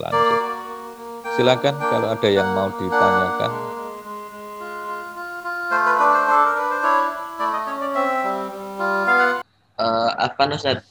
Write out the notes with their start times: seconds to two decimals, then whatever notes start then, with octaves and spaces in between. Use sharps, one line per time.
0.12 A#3 D5
0.40 F#4
0.68 A#3
0.97 A#3
1.24 A#3 G5
1.52 D4
1.80 A#3 G5
2.09 A#3
2.36 A#3 F#5
2.64 A#3
2.91 D4 F#5
3.20 A#3
3.48 G#3
3.76 G#3
4.04 G#3
4.32 G#3
4.60 F4
4.88 F4
5.16 F4
5.44 F4
5.71 A3 C5
5.86 B4
5.99 D4 B4
6.14 C5
6.28 D4 A4
6.45 A#4
6.55 D4 B4
6.71 C5
6.83 E4 C#5
7.11 E4
7.39 A3 D5
7.53 D#5
7.67 C#4 C#5
7.81 D5
7.95 C4 E5
8.24 G3
8.51 G3
8.79 F4
9.07 B3 F5
9.19 F#5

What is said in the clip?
lanjut. Silakan kalau ada yang mau ditanyakan. Uh, apa Ustaz?